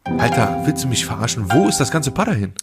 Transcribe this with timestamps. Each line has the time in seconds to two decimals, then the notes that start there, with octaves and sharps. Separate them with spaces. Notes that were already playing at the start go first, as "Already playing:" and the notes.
0.06 F2 C3 E3 G3 B3 G5
0.19 G#5
0.32 F5 G5
1.50 F5 G5